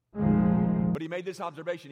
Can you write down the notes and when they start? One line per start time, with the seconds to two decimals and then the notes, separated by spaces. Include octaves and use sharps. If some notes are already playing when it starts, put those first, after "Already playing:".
0.16 F1 A#1 D#3 F3 G#3